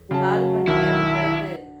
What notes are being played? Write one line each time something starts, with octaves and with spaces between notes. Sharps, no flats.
C#3 F#3 F#4 A5
B1 D#3 E4